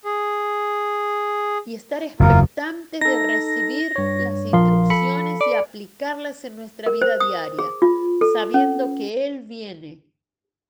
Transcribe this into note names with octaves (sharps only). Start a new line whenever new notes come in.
G#4
F#1 E2 A#3 F4
D#4 A4 A#6
G2 C#5
A#1 F3 A#4 C6
A4 B5 C#7
D5
A#4
C5
D#6
G#4
F4
A4
C#4